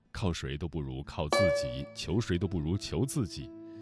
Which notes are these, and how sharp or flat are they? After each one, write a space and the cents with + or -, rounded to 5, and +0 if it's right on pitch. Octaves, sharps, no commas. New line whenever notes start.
D5 -45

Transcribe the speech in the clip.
靠谁都不如靠自己，求谁都不如求自己。